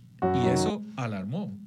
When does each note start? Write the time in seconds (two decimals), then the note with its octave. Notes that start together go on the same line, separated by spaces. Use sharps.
0.22 F#2 F#4
0.43 D#3 F#3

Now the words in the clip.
Y eso alarmó.